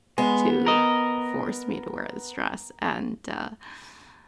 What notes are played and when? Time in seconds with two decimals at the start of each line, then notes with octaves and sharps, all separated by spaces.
0.18 G#3 B3
0.66 A#4 D#5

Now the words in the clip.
to force me to wear this dress and uh,